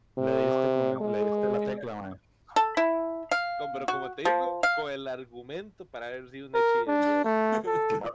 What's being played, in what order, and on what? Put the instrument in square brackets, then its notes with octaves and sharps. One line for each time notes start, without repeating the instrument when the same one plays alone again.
[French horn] C3
G#3
[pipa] A4
E4
F5
F#4
F3
F5
[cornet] A#4
D4
A3
A4